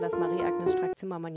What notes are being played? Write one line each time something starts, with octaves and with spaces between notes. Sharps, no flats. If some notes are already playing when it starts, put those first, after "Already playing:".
Already playing: A4 A#4
F4
F4
F#4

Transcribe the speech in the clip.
dass Marie-Agnes Strack-Zimmermann